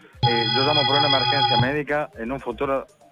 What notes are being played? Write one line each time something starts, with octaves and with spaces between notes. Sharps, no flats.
B2 G#5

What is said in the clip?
eh, yo llamo por una emergencia médica, en un futuro